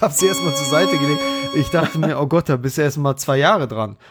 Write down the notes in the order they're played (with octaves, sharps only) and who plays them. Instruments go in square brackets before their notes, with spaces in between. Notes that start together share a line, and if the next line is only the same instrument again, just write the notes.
[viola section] C#4 C#5 [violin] C#6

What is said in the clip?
habe sie erstmal zur Seite gelegt. Ich dachte mir, oh Gott, da bist du erst mal zwei Jahre dran.